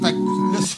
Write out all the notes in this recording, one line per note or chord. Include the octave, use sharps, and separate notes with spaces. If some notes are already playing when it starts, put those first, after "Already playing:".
Already playing: G3 A#3 D4 F#4 A#5
B5